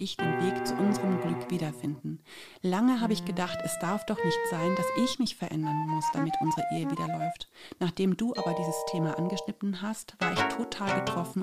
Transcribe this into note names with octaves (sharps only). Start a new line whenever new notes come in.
B2 G4
F3
E5
A#4
C5
A5
A#5
A#5
C#4
G5
A#5
F5
C#4
C6
F5
F5
A#4 D5 D#5 G5 A#5 B5
G#4 E5 F#5
A3 C#4 E4 F#4 A#4
C3 G3 F#4
A3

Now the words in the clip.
ich den Weg zu unserem Glück wiederfinden. Lange habe ich gedacht, es darf doch nicht sein, dass ich mich verändern muss, damit unsere Ehe wieder läuft. Nachdem du aber dieses Thema angeschnitten hast, war ich total getroffen